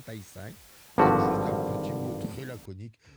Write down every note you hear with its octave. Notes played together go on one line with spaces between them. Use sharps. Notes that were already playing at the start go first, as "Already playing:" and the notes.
G#1 G2 D3 F3 F#4